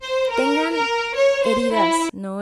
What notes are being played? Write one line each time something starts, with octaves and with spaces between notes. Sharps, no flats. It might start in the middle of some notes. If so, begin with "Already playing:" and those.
Already playing: C5
A#4
A#4
C#5
C5
E4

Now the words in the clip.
tengan heridas, ¿no?